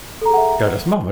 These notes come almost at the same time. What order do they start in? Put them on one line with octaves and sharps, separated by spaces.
A4 A#5 G#4 F#5 E5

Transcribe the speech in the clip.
Ja, das machen wir.